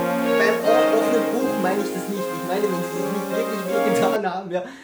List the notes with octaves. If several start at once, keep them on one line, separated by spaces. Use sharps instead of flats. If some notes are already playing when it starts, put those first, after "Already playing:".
Already playing: F3 A#3 C#4
A#4 C#5
D#3 G#3 C#4 C5 D#5
C5 D#5
D#3 G#3 C4 G#4 C5
F4
F3 C4 G#4 C5
G#4 C5
G3 C#4
C5 D#5
D#3 A#3 C#4 C#5 F5